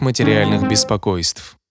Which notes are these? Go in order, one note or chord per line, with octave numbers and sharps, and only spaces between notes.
D#3 C#4
C4
G#2
C4